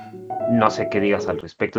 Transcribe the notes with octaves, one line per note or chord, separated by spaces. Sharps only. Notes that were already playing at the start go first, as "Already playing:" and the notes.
Already playing: A2 F#5
F#3
F#5
A2 E5
F#5
F#3
E5
G#2 C#5
G#4
F#3 A4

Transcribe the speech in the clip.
no sé qué digas al respecto.